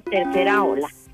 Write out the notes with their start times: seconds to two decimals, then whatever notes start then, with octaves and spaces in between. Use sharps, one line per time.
0.07 F4
0.16 G5
0.25 C#4
0.34 G4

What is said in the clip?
tercera ola.